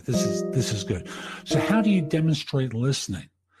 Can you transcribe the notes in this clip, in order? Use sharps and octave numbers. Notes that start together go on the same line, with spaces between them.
F3 G3 D#5
D#4 E4 A#4 D#5 E5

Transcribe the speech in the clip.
This is this is good. So, how do you demonstrate listening?